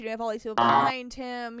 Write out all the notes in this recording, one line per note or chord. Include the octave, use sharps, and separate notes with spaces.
A#2
C#3